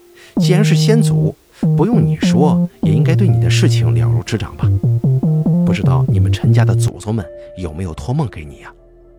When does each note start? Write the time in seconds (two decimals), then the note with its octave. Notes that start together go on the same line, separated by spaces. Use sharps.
0.37 F3
0.43 D#3
1.63 D#3
1.93 D#3
2.23 F3
2.83 D#3
3.04 C3
3.13 A#2
4.63 G2
4.83 A#2
5.04 C3
5.23 D#3
5.46 D#3
5.53 F3
5.84 C3
6.08 A#2
6.13 G2
6.44 A#2